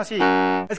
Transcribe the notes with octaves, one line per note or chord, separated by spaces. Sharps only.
F#2